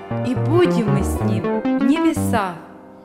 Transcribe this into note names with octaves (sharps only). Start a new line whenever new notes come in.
A#2
A#2
F3
C#3
D#2
A2
A3
C4
C#4
E4
G2